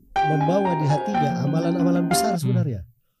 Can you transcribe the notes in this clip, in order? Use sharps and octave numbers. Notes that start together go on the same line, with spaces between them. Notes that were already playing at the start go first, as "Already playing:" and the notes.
G4 G5
C#4
G#5
C#4
G4 A#5
C5
G#5
C5
A#3 G5
F3
C#4
E4
C#4
A#3
G4 F5